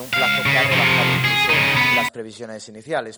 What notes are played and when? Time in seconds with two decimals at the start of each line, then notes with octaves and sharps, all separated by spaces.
0.13 C#2 F5
0.46 C#3
0.72 C3 F3
1.24 G#4
1.50 C#3 D#4
1.77 B3